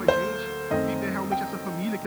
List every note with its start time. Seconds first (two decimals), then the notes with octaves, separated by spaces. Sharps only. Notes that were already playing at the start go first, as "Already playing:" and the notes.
Already playing: D2 D3 F#3 A#3
0.08 C5
0.70 F#2 D#3 A3 C4 D#5
1.32 G5